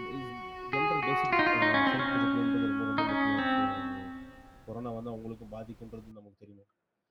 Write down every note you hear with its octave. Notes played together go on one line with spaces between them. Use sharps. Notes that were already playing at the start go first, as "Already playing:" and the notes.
Already playing: F#4
G#4
F#4
F4
D#4
F4
D#4
C#4
C4
C#4
D#4
C#4
C4